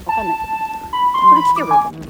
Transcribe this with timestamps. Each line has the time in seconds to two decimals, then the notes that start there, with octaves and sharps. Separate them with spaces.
0.09 A5
0.93 B5
1.14 C6
1.35 B5
1.56 D6
1.71 G#5